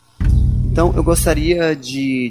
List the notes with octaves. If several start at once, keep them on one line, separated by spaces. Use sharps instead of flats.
F1 B1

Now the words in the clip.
Então, eu gostaria de